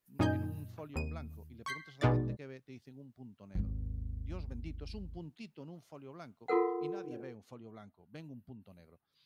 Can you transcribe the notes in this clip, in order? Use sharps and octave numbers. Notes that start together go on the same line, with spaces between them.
F#2 A#2 D#4 D#5 G#5 G6
D#2 D#7
C#6 G6 B6 C7
A#1 B2 G#3 D#4 D5 A6
G#1 D#2
F4 F#4 A4 A#4 F#5